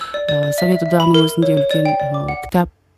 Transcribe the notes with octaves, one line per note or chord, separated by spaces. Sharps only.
E6
D5
D5
D5
E5
E5
E5
B5
A#4
A#4
C#5
C#5
D5
G5
D5
D6
F#5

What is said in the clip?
ә, совет одағының өзінде үлкен ә, кітап